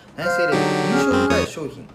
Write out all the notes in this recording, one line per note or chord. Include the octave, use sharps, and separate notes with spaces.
C5 F5 F6
D3 F#3 D#4 G4
C#4 G#4 F6
F#2 C4
F2 C#5 D#6